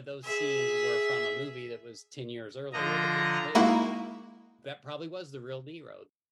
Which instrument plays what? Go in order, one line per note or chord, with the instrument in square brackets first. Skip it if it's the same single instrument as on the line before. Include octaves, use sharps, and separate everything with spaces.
[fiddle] G#4 E5
[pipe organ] D3 F3 D#5 A#5
[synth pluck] G#3 A#3 D#4 E4 F#4